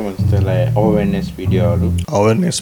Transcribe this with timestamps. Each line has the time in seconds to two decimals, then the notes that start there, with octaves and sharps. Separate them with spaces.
0.19 F#2 A#2 F#3
0.43 B1 A#2 D#3
0.83 D2 C#3 F3 G3
1.45 F#2 A#2 F3 G3
1.74 F2 C3 F3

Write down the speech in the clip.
भन्छ त्यसलाई अवेरनेस भिडियोहरू अवेरनेस